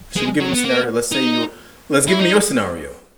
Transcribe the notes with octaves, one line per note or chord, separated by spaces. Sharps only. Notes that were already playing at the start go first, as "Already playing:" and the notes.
G#3
F#3
B3
A#3
D#4
E4
D#4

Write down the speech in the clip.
Should we give him scenario? Let's say you. Let's give him your scenario.